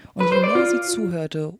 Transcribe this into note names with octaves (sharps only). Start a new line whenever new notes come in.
B4
C5
D5
F4